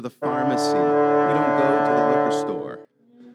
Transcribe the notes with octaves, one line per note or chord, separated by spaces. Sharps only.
A2 D3